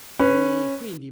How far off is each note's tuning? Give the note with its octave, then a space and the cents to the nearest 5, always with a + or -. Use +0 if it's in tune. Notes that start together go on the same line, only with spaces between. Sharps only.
C#4 -15 B4 +5